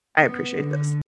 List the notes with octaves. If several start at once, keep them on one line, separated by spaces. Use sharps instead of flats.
B3
D3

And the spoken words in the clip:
I appreciate this.